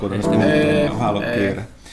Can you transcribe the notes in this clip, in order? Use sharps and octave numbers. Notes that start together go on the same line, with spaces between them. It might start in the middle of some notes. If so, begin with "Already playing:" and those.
G2 E3 A3 D4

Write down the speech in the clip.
kuten puhuttiin, niin vähän ollut kiire.